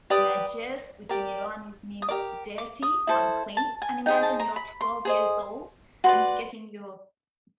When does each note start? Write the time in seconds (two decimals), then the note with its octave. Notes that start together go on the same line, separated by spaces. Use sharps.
0.10 G4 B4 D5 D#6
1.09 G4 A#4 D5
2.02 D#6
2.08 G4 A#4 D5 D6
2.58 D6
2.83 D#6
3.07 E4 A4 C5
3.57 A5
3.82 G#5
4.06 D#4 G#4 C5 G5
4.23 A5
4.40 A#5
4.56 B5
4.81 C6
5.05 G#4 C5 D#5
6.04 F#4 B4 D5 C6